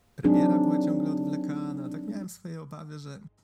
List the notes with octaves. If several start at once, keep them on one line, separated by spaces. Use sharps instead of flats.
F#3 C4 D4 D#4 G#4